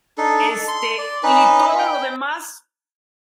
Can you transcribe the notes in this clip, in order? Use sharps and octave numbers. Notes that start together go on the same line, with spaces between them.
D4 D#4 A4
A4
C6
D5
C#4 D#4 B4
G5